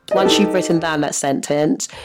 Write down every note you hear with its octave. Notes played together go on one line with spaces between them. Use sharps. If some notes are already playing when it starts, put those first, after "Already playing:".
D#4 G4 A4 B4 D#5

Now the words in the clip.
Once you've written down that sentence,